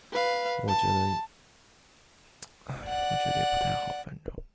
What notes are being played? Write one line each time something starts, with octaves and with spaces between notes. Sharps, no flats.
B4 F5
A5
D5 F#5